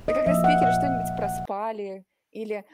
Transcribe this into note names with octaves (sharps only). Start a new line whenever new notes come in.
D#5
F3 A#3 E5
F#5
A#2 F#5
F3 A#3
F#5